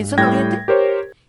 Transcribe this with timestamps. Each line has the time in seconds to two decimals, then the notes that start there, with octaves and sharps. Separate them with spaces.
0.18 A2 G3 G5 G#6 A#6
0.68 G4 A#4 C5 C#5